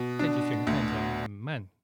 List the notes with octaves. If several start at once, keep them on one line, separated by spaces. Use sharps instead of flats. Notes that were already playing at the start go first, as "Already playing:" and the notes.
Already playing: B2
D4
D2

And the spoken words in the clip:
太极拳看起来很慢，